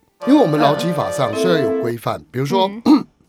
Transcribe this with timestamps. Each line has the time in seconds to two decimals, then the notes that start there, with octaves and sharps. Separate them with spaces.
0.22 F3 G#3 D5
1.33 A3 A#3 C4 E4 A4 E5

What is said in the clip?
因为我们劳基法上虽然有规范，比如说、嗯